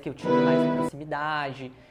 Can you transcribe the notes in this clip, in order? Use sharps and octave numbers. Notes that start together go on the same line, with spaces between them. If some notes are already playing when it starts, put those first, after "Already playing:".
D#3 G3 B3 E4 B4